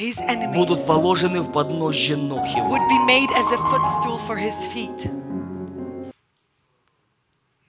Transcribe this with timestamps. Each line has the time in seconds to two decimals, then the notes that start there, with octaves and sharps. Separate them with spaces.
0.17 F3 F#5
0.35 F5
0.41 C4
0.54 D#5
0.66 C#3
0.71 C#5
0.90 F#2 D#5
1.15 F3
1.39 C4
1.64 F#3
1.88 C#4
2.12 C#3
2.36 C#2 F#5
2.54 G#5
2.61 F#3
2.74 A#5
2.86 C#4
2.92 C6
3.11 G#3
3.29 C6
3.34 D#4
3.47 C#6
3.59 D#3
3.65 C6
3.83 F2 G#5
4.07 G#3
4.32 D#4
4.57 F#3
4.81 C4
5.05 C#3
5.30 F#2
5.55 F#3
5.78 C4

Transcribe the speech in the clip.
будут положены в подножье ног его.